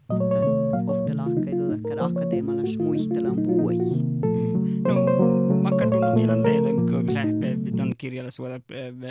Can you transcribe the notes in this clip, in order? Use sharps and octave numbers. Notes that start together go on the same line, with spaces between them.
A#2 F#3 A3 D#5
C#5
C#5
C3 D#3 A3 C#5
A#2 F#3 A#3 F5
C#5
C3 D#3 A3
F4
C#3 F#3 A#3 D#4
F4
A2 A3 D#4
A#4
C#3 F3 A#3 C5
C#5
A2 A3 F4
F4
A2 A3 F#4
F4
C#3 F#3 A3 D#4
F4
A#2 F#3 A3 F#4
D#4
F4
A#2 F3 A#3 D#4
F4
F#4
C3 D#3 A#3
A#2 F3 A3 A4
C#3 F#3 A3
C3 F#3 A#3 C5
C#5
C5
C#3 F#3 A#3
C#3 F#3 A3
C#5
A#2 A3 C5
C#5
F5
A#2 A3
C#5
C#3 F3 A3 A#4
A#2 F3 A#3
A2 A3 F#4
D#4
C#3 F#3 A3
A#2 F#3 A3